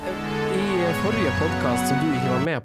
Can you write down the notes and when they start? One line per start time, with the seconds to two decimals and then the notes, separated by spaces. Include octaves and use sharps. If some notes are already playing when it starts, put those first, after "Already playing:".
Already playing: E2 D3 G#3 A4
0.37 A2 G#3 B3 C#5
0.87 F#2 C#3 F#3 B3
1.37 C#3 F#3 B3 F#5
1.88 G#2 F#3 A3 E5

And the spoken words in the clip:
i forrige podkast som du ikke var med